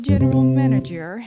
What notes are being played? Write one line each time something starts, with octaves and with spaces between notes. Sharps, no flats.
G2
C3
C3